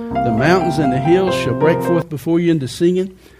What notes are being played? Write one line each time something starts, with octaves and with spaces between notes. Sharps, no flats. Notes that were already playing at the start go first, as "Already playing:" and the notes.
Already playing: A#3
C2 F5
C3
E5
F3
A#3 G5
C2
F5
C3
G5
F3
C3 C5
C3
F3 A#4
C4
C5